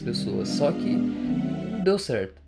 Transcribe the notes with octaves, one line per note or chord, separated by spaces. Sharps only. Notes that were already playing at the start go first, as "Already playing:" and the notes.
Already playing: C3 D#3 G3
F3 G#3 B3 D4 D#5 F5
B2 G#3 B3 D4
D#3 F#3 A3 C4 E5 F#5